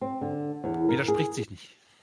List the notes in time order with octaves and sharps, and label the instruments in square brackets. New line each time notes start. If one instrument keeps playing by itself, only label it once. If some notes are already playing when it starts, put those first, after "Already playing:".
[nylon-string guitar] C4
D3
E2
A#4
G#4